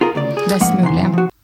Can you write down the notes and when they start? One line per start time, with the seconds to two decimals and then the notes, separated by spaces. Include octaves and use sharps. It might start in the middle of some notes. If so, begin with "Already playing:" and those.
0.01 F4 G#4 A#4
0.15 D2 C#3 D5
0.37 G#4
0.60 G#2 F3 A#3 F#5
0.83 C3 E3 C6
1.13 F3 F#4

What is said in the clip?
best mulig?